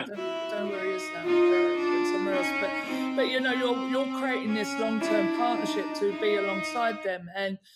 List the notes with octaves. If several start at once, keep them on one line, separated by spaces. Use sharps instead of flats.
E4 F#4
D#4
D#4 F4
D4 F4
C#4 D#4
C4 D#4
C4
C#4
D4 E4
D#4
D#4 E4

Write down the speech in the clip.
I, don't, I, don't, know where he is now. Uh, went somewhere else, but but you know, you're you're creating this long-term partnership to be alongside them, and